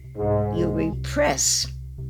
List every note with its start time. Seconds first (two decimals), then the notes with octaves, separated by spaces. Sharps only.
0.16 G#2
0.53 G#3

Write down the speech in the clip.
You repress